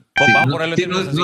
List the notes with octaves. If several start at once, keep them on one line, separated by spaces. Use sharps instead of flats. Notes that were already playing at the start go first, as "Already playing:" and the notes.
G5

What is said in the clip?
vamos a ponerle